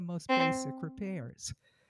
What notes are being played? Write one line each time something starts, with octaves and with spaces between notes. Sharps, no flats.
C4